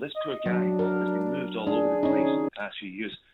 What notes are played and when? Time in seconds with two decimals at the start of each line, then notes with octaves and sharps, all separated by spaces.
0.15 D#5
0.46 F#3 D4
0.79 A#4
1.67 D4 G#4
2.03 C#4 D#4